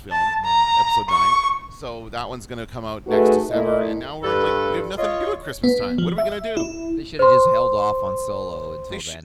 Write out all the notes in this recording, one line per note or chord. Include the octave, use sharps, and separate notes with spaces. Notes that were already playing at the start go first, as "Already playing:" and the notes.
A5
A#5
C#6
A3 D#4 F#4 G#4 B4
A#2 A3 E4 D#5
G2 A4 B4
F4 C#5 D#5
B3
F3
E5
E4
C5 C6